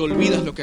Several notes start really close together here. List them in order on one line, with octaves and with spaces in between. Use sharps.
G3 D#4 F#3 C4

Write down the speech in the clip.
olvidas lo que